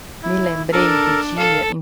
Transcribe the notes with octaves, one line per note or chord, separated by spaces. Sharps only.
E4
D4 A4 A#4
A4 F5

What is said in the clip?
Me lembrei do dia em